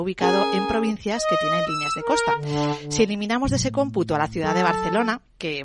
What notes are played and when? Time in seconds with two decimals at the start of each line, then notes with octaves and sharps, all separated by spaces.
0.22 C#4 G#4 A#4 G#5
1.16 D#5
1.66 E6
1.99 A#4
2.34 D3
2.79 D3
3.45 B1 G2
3.61 A2
4.43 F#3 F4 A4